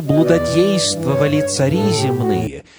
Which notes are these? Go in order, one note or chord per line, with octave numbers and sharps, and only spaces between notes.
B2 D#5
E2 D5
E3
E3
G2
E3
G2 C#5
G2
C#5
G2
G2
A2 A4
A2
G4
A2
F#4
A2